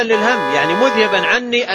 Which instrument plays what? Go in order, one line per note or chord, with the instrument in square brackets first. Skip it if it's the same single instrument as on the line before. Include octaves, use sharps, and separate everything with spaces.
[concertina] G#4 B4 D5